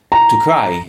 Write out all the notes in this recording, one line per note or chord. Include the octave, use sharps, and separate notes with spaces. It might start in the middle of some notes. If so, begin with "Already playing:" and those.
A#5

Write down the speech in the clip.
to cry.